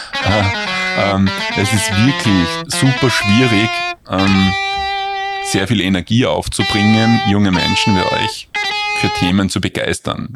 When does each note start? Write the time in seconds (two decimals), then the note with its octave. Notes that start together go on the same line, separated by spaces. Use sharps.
0.15 C#4
0.22 C4
0.30 B3
0.42 A#3
0.55 G#3
0.67 F#3
1.28 G3
1.40 A3
1.52 A#3
1.64 C4
1.77 A3
1.93 F#3
2.08 F3
2.25 E3
2.73 F3
2.85 B3
2.97 E4
3.09 E4
3.22 F4
4.19 G4
4.27 G#4
4.35 G4
6.61 G4
7.54 A#4
7.59 A4
8.56 G#4
8.64 G4
8.71 G#4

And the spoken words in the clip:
Äh, ähm, es ist wirklich super schwierig, ähm, sehr viel Energie aufzubringen, junge Menschen wie euch für Themen zu begeistern.